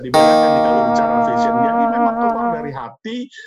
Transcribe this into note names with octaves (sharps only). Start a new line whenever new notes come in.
D#3 A#3